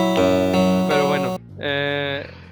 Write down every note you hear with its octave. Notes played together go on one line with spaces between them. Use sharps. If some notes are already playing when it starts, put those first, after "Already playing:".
Already playing: F#3 E4
F#2
F#3
F#3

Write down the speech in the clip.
Pero bueno, eh,